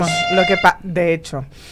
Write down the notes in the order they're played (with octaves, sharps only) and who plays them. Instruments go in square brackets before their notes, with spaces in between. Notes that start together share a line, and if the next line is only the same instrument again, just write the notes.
[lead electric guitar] F5